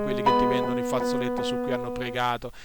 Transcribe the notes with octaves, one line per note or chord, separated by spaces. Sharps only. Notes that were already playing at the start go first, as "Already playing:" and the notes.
Already playing: G#3
B3 B5
B3
B3
B3